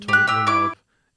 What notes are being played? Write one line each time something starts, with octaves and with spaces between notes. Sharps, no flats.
G4 F#6
G4 E6
E4 D6